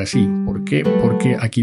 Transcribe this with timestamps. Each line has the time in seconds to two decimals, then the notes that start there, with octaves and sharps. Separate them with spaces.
0.13 G3
0.84 F#3 G3 A3 F#4 A4 B4